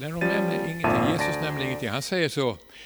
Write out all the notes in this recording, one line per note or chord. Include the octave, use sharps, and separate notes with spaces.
F3 G3 C#4 A6 D#7
G#1 F2 A#2 E5 A5 D#7
D2 D5 A5 A#6 D7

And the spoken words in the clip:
När de nämner ingenting. Jesus nämner ingenting. Han säger så.